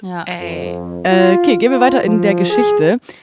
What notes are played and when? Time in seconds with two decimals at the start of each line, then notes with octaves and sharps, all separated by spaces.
0.40 F2
1.11 F4
1.70 F4
2.07 F3
2.50 G#4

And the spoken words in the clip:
Ja. Ey. Äh, okay, gehen wir weiter in der Geschichte.